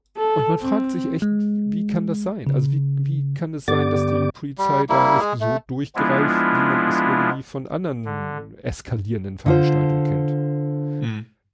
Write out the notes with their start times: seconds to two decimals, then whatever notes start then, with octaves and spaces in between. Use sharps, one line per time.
0.17 A4
0.60 C4
1.22 G#3
2.47 C#3
3.68 G2 D3 B3 G4 D5 D6
4.58 G3
4.89 G3 A#3 E4
5.20 G#3 G#4
5.41 A3
5.96 F3 G#3 B3 D4 E4 F4
8.05 D3
9.46 D3 F4 C5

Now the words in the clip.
und man fragt sich echt, wie kann das sein? Also wie, wie kann es sein, dass die Polizei da nicht so durchgreift, wie man es irgendwie von anderen eskalierenden Veranstaltungen kennt? Mhm.